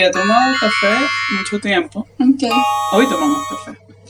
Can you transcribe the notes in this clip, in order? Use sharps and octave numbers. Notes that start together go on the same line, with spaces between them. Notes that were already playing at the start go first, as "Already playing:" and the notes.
C#6 D6 F#6 G#6 A6
F#6 A#6
E6 F6 C7 F#7
C#7 D7
F6 G#6 C7 E7
A#6
D#5 G#5 C#6 D#6 F7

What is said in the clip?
he tomado café mucho tiempo. Ok, Hoy tomamos café.